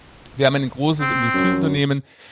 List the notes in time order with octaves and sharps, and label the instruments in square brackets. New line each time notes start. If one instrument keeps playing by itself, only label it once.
[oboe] C4
[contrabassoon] F#2